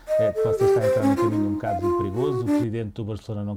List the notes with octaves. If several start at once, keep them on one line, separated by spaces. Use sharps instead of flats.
D#5
A4
G4
C5
C#4
F4
D#4
F5
F4
F#4
D4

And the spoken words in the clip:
que você está a entrar num caminho um bocado perigoso, o presidente do Barcelona não